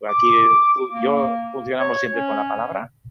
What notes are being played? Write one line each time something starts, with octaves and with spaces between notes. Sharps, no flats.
D6
A#3
C#5
C#4